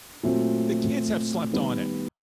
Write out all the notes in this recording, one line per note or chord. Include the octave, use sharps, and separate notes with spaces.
A#2 F#3 A3 C4
D#3 G3 B3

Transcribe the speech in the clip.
the kids have slept on it.